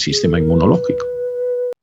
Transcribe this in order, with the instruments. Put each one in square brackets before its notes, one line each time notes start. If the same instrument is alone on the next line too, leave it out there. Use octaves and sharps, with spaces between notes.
[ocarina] G#4
A4
A#4
B4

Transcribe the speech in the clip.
sistema inmunológico.